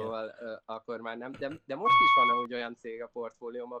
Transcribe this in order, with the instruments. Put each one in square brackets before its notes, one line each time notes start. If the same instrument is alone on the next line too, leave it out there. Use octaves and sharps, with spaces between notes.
[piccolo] C#6